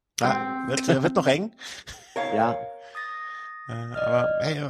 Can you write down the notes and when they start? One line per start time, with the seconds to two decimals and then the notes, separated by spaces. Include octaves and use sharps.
0.24 C4
2.16 A#4 C#5 F5
2.95 D#6 A6 A#6
3.94 D5 D#5 F6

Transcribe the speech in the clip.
Ah, wird, äh, wird noch eng. ja. Äh, aber hey,